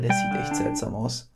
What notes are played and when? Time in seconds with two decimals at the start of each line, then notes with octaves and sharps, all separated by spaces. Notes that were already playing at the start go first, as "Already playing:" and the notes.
0.09 G3 G5
0.31 D3
0.51 D4